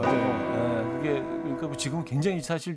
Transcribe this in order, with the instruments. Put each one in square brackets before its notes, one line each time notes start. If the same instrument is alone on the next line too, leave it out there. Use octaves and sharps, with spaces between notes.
[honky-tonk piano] G1 F#4 G5 [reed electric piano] C4 [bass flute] E4 [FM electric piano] B4 D#5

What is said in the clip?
맞아요. 예, 그게 그러니까 뭐 지금 굉장히 사실